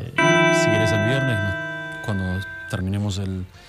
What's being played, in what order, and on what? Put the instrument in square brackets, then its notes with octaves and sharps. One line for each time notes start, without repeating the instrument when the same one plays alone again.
[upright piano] D#3 F3 [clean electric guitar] E4 [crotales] G6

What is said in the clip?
Eh, si querés el viernes, nos- cuando terminemos el,